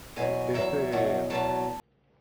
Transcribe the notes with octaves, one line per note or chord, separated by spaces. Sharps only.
E2 B2 F#3 G#5
E2 B2 F#3 E5
E2 B2 F#3
E2 B2 F#3 A5